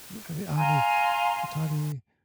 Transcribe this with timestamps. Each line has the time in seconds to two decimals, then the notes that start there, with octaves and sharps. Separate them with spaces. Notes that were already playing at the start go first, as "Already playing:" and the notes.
0.57 F5 G#5 A#5 C6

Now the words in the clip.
Ah, nee. Futari.